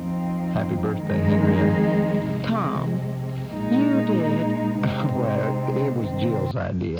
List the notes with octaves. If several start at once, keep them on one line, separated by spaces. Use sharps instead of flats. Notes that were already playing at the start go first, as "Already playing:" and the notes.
Already playing: F2 F3 C4 D#4
F2 D#3 G#3 D#4
F2 C3 G#3
A#2 G#3 D#4
C3 G#3 C4 D#4
C3 D#3 C4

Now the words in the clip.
Happy birthday, Henrietta. Tom, you did. well, it was Jill's idea.